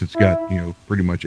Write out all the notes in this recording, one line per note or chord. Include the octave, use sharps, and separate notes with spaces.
E4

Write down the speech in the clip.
it's got you know pretty much